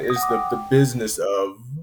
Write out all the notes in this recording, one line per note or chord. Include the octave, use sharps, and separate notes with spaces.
A#6
D#6
F#5
D6
G5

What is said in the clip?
it, is the, the business of